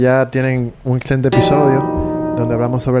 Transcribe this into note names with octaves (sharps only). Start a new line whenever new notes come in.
A#1 D#2 E3 F#3 G3 D#4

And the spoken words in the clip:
ya tienen un excelente episodio donde hablamos sobre